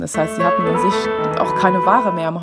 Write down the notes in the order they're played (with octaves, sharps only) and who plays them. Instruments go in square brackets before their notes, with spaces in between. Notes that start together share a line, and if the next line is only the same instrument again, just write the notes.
[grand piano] A3
[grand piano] A3 [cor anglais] C#5
[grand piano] A3
[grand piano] B3 [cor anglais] A4
[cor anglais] B4
[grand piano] A3 [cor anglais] A4
[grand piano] A3
D#3
E3
[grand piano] F#3 [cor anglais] B4
[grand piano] F#3
A3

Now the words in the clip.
Das heißt, sie hatten an sich auch keine Ware mehr im